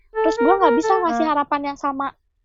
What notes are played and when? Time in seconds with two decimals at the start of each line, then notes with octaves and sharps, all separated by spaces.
0.15 A4
0.38 A#4
0.60 A#4
0.83 A4
1.07 A#3